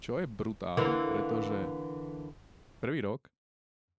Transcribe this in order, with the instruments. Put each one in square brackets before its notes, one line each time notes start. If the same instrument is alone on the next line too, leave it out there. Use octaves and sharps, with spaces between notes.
[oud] D3 E3 A#3